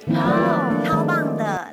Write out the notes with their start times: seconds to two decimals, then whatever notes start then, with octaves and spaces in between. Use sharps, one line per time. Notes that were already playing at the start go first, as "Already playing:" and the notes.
0.07 D#3 F3 A#3 C4 E4
0.25 F#3 A3 D5
0.38 E4 B4
0.70 A#3 D4
0.93 D#3 G#3 A3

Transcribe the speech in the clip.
哦，超棒的。